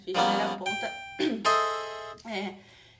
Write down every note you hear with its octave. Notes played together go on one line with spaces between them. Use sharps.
F3 G3 A#3 B3 C#4
G5
G#4 A4 C5 D#5 E5